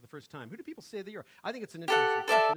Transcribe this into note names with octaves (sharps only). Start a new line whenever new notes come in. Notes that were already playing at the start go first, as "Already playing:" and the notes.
G4 A4 F#5
A4 D5 E5 A5